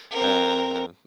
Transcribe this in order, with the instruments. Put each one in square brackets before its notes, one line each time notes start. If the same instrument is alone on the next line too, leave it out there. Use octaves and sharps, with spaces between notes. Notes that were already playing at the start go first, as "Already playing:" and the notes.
[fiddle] C4 A#4